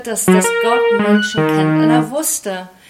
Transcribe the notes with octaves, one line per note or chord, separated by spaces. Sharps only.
F#3
A#4
G#3
F#6
D#3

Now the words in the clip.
dass das Gott Menschen kennt. Und er wusste,